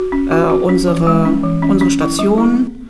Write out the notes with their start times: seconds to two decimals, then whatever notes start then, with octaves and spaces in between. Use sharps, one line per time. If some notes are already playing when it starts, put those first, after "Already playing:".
Already playing: F#4
0.12 C#4
0.32 F#4
0.50 F#4
0.69 C#4
0.88 E3
1.07 G#3
1.25 C#4
1.44 E3
1.62 C#4
1.81 C#4
2.01 E4
2.19 G3
2.38 E4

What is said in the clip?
äh, unsere, unsere Station.